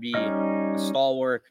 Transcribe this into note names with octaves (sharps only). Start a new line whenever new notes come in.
G3 C#4 D#4 D#5 F6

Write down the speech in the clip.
be a stalwart